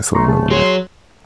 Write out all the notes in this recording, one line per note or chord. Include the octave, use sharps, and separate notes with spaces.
A3 A#5 C6 C#6
C3 G#4 A5
F#3 G#4 C#5 C6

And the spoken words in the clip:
そういうのもね。